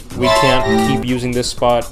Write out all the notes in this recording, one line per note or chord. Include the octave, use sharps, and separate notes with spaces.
C#5 E5 A5 B5 C6 A6
A2 G4 A#6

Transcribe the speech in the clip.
we can't keep using this spot.